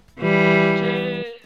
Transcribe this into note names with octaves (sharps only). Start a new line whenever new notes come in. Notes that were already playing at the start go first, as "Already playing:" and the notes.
E3 G3